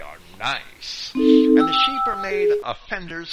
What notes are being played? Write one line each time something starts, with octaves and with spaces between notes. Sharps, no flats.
C4 D#4 A4
G5 E6
G#4